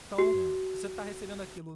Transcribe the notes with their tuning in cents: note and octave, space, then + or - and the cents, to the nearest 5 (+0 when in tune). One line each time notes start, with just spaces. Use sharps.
F#4 +30